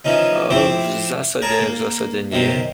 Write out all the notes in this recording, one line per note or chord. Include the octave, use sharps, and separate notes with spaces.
E3 F3 C#4 D#4
F3 C4 E4 C5 D6
G#4 A#4 C#5 A5 A#5
A#3
F#2 B2 D#3 C5